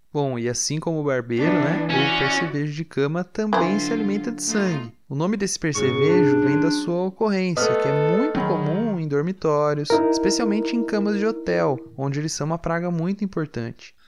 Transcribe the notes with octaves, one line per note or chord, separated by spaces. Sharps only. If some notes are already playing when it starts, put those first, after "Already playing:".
E3 B3 D4
C#4 E4 F#4 D5
D3 E3 F#3 F4 C5
A3 D#4 F4
G#2 C#3 F#4 C#6
D4
F#3 C5
A3 B3 A4 D#5 D#6 F6
D#3 F#3 G#4 B5
D#4 E4 A#4